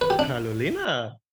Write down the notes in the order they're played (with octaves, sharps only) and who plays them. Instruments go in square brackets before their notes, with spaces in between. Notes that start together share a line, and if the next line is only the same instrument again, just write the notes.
[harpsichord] B4
G4
D4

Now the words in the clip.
Hallo Lena.